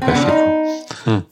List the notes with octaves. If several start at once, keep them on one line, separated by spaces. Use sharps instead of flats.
C4
B3
D3
F3
D#4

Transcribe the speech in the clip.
pas fait, quoi. Hmm.